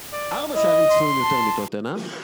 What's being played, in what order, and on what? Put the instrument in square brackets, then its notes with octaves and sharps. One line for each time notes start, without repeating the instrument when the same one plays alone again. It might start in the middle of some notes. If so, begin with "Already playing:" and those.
[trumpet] D5
[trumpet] E4 [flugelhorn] D#5
[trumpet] C6
[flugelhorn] A5